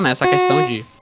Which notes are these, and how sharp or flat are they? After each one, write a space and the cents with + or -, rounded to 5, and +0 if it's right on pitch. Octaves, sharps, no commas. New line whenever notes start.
F#4 -25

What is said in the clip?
né, essa questão de